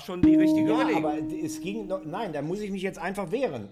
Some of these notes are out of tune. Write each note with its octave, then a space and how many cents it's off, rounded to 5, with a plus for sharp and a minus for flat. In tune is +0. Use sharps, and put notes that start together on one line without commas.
D#4 +0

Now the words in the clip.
schon die richtige ja, Überlegung. aber es ging, noch, nein, da muss ich mich jetzt einfach wehren.